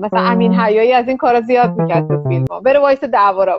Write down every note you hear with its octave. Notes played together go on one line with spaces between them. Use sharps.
F#3
F3
E3
D#3
D3
C3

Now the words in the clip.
مثلا امین حیایی از این کارا زیاد می‌کرد تو فیلم ها بره وایس دعوا را